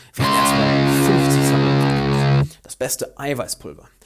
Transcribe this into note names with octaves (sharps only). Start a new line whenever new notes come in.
C#2 C6